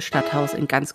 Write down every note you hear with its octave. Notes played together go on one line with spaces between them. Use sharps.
E4 G#4 E5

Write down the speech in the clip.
Stadthaus in ganz